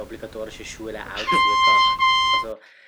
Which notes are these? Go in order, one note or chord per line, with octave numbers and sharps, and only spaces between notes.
C6
C6